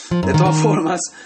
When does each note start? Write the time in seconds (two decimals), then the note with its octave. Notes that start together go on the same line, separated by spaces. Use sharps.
0.11 F3
0.23 F#2
0.34 D#3
0.46 D#3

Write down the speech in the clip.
De todas formas,